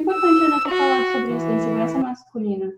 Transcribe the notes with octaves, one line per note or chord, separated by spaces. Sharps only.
E6
F#4
E3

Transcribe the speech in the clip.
importante a Ana ter falado sobre isso, da insegurança masculina,